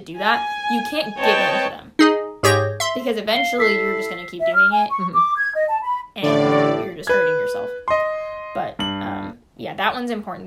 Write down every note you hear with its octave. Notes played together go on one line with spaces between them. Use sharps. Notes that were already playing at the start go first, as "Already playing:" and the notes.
G#5
C4 B4 C#5 D#5 G5 A5
D#4 G#4 D#5
G#2 G4 G#4 C#5 G6 A#6
E5 C6
F5 C7 G7
E4 A4 E6 B6 C7
E5
F6
G#5
C#6
D6
G#6
D#5
A5
B5
A1 A2 D3 D5
B4 G#6
D#5 C6
G2 F#7